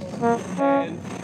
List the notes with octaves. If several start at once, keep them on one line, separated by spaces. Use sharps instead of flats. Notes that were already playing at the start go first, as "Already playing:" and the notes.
A#3
C#4